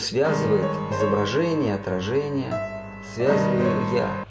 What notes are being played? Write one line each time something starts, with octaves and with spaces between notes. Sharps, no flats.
G2 D#3 G#3 D5
C#5
C5
C#5
E5
D5
G2 D#3 G3 D#5
C5
C#5
C5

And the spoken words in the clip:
связывает изображение, отражение, связываю я,